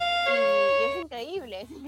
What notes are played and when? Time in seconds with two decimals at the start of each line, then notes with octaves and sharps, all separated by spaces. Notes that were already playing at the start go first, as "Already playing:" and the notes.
Already playing: F5
0.26 C#5